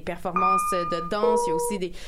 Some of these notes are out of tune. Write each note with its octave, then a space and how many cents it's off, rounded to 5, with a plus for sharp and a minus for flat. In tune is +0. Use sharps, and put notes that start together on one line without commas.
D#6 -45
A#4 +45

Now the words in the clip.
performances de danse, il y a aussi des